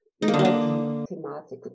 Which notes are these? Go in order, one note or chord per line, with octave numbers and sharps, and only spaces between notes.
D#4
A#3
D3
A#3
D3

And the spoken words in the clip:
über die Thematik.